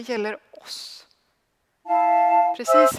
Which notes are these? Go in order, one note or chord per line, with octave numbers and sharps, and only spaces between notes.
E4 F5 A5
C5 E5 G#5 E6